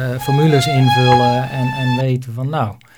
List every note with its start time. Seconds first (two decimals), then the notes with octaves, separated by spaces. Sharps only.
0.21 G#5
0.52 F5
0.83 G#5
1.46 A5